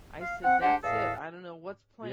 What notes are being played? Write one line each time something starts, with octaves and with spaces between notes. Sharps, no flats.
F5
C4 F#5
G#3 D4 G4 C5 F#5
E2 A2 A4 D#5 F5